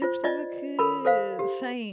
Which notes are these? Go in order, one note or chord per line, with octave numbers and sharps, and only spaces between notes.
F4 C5
F4 D5 D#5
A4 A#4 B5
A4 C5 F5
G4